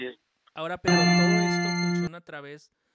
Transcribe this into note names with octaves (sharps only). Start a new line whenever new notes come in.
F3 F4 D5 A5 C7